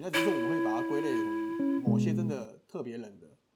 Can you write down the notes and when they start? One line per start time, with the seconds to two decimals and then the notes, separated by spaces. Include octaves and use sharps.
0.14 E4 C#5
1.60 C#4
1.87 B2 G#3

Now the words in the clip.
那只是说我们会把它归类成某些真的特别冷的，